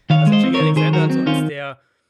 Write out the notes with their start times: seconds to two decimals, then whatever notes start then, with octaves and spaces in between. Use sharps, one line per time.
0.10 D#3 C#5 F5
0.27 G#3
0.32 C5 D#5
0.43 C4
0.54 A#4 C#5
0.60 D#3
0.76 D#3 G#4 C5
0.93 F#3 F#4 A#4
1.10 C4
1.26 D#3 C#4 F4